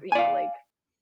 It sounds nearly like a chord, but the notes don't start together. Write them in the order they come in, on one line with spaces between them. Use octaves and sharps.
G#5 D5 F5